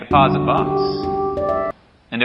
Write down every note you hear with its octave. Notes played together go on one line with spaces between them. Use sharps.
D3 G3 D4 F#4
G4
G4
D5
E5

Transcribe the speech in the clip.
deposit box. And